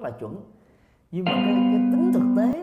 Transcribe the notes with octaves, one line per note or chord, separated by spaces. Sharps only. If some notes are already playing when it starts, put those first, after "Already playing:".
G3 B3 B4 C5 F5